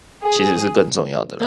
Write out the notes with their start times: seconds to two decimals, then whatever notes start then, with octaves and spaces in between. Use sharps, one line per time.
0.23 G#4